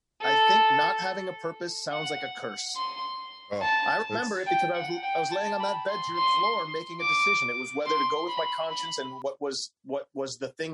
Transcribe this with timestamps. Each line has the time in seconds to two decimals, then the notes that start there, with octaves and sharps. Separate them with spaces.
0.22 A4
1.91 F#5
2.76 C6
3.61 A5
4.46 G5
4.74 F#5
5.02 G5
5.31 A5
5.60 B5
5.88 C6
6.16 C6
7.01 D6
7.86 C6
8.28 B5
8.71 B5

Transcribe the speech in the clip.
I think not having a purpose sounds like a curse. Oh, I remember it because I was I was laying on that bedroom floor making a decision. It was whether to go with my conscience and what was what was the thing